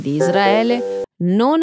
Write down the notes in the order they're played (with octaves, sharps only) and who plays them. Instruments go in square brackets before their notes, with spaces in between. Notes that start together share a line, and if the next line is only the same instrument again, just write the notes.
[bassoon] C3
A#2
G2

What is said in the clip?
di Israele non